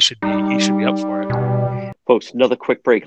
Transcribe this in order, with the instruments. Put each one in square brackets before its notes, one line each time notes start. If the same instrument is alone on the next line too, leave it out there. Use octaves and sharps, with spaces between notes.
[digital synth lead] G3 [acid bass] D#4
[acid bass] B2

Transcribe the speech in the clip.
should be he should be up for it. Folks, another quick break.